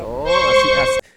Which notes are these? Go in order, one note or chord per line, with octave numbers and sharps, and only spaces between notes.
C5 C#6